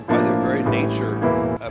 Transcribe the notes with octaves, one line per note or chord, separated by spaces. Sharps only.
A2 F3 A#3 D4 F4
A1 A2 E3 G3
E1 E2 E3 A#3 E4